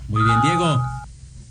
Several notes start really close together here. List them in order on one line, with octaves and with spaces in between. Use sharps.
D#6 F6 F#6 G#5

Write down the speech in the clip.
Muy bien, Diego.